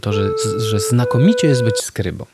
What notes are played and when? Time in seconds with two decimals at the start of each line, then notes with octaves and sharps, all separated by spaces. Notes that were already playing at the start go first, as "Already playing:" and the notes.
0.11 A4
1.01 B4